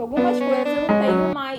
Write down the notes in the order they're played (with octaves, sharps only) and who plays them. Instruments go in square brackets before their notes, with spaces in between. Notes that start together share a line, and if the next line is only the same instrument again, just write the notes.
[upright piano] B3 [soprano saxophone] D4
[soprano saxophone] C#4
D4
[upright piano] G#3 [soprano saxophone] C#4
[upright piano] F#3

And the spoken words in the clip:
Algumas coisas eu não tenho mais,